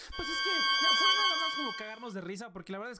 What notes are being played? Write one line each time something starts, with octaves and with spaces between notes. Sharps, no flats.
C#6 G6